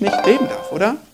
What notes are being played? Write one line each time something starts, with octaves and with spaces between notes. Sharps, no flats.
G5
F#5
G5
C5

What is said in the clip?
nicht leben darf, oder?